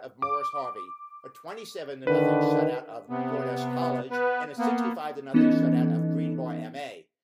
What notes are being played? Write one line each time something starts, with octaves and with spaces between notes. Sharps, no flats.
D6
D3 D#3 B4
C3 B3
B3 B4
A#3 B3
E3 B3 C#4 D#4 A4 D#5